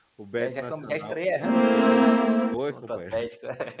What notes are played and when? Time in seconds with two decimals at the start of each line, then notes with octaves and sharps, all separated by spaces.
1.44 A3 A#3 C4 E4